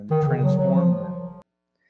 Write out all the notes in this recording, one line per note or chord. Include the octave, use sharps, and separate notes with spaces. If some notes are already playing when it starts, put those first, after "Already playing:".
D#3
D#3
C#3
F#3
F#3
F3